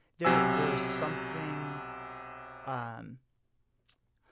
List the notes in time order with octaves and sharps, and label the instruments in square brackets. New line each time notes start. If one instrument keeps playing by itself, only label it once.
[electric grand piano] B1 C3 F#3 G#5 E6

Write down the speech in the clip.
there there's something um